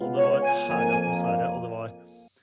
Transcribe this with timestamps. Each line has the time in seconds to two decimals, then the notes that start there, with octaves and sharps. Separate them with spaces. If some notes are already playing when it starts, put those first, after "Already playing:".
Already playing: C#3 G#3 B3 F4
0.17 C#5
0.42 G#5
0.67 F2 F3 A#3 G#5